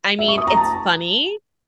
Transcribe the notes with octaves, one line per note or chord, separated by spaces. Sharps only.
E5
C#6
D#6
A#5
A5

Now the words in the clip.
I mean, it's funny.